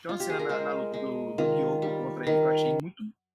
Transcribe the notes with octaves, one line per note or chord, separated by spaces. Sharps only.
F4
G4
G#4
A#4
G#3 C5
G#3
D#3 F4
G3
D#3